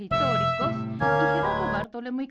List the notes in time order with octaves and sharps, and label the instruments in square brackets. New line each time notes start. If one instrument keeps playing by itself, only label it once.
[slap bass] F1 F#2 C3 [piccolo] E5
[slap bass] A2 C3 G3
[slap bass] D2 D3 C4 [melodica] A#3 C#4 [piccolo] G#6
[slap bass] D1 [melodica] F#3 G#3 B4